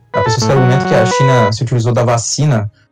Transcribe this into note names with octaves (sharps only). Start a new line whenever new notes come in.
B4
A4
A2
F#3
F#3
B4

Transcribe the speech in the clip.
Há pessoas que argumentam que a China se utilizou da vacina